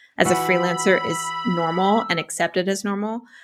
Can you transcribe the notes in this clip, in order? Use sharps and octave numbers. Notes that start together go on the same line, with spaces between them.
E3 F#4 B5 E6